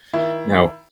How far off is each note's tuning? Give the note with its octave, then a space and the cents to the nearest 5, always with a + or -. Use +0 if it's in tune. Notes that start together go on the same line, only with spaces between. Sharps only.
D#3 +35 E4 +15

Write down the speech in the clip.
Now,